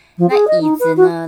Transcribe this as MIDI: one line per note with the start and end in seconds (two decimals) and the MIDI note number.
0.18 0.26 53
0.31 0.45 68
0.48 0.60 75
0.61 0.74 63
0.80 0.92 71
0.97 1.05 66